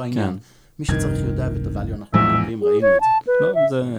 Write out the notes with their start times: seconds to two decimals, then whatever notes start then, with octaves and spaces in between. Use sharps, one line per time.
0.89 F1 C2 G2 D#3 G#6
2.14 A#1 E2 A2 F3 G#3 E5
2.61 G#4
2.82 C#5
3.01 A5
3.27 B4
3.55 E5